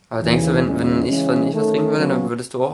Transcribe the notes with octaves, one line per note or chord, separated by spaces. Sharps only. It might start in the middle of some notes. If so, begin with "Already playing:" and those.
D#2 C#3 E3
E2 C#3 G#3 C#4
C#3 E3 G#3 C#4
D#3 A3 C#4
C#3 F#3 B3